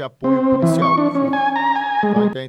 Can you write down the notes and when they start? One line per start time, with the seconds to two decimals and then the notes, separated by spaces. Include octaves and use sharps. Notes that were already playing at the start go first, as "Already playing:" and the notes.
0.24 C4
0.62 E3
0.82 C#6
0.98 D4
1.15 C#4
1.33 G#5
1.56 A#5
1.76 G#5
2.03 G#3
2.16 G#3